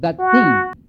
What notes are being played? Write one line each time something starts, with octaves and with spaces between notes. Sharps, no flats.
F#4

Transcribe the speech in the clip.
that thing